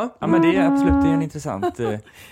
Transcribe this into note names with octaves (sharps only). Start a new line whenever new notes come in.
E4
C#4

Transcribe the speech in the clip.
Mm. ja, men det är absolut det är en intressant eh,